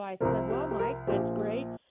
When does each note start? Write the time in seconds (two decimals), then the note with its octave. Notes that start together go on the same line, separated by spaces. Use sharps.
0.20 C2 C3 F3 A#4
0.50 G4
0.71 G4
0.79 A#4
1.07 A#1 A#2 F3 G4
1.37 G4